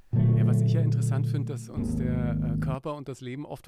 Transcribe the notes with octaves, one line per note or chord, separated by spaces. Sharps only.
A#2 D3 F#3 A3
G#1 D#2